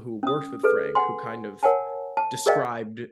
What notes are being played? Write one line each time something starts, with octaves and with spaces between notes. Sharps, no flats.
C#4 D#6
G#4 A4 B4
F#5 G#5 C6
A#4 C#5 F#5 G#5 A5
A5
G#4 A#4 D5 D#5 F5 G5